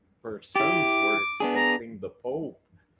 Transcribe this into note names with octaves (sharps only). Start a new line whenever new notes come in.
E4 G4 D6
B3 D4 G#4
A#5